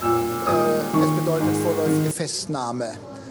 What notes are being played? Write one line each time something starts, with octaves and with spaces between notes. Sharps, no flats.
A#2 E6
A#2 D#6
D#3 C#6
G#2
D#3